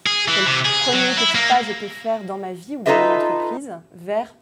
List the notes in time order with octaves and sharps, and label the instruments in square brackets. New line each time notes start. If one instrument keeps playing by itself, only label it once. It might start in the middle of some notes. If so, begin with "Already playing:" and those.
[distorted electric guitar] G#4
E3
C3
G#4
F#3
E4
A#3
[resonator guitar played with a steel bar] D#4 F4 A4 B4 D#5 E5